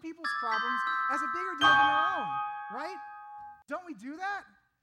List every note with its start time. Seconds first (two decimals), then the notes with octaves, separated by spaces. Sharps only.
0.24 D6 E6 G#6 A6
0.51 C6 D#6 G6 B6
0.87 E6 G6
1.61 G#5 C#6 D#6 G6 G7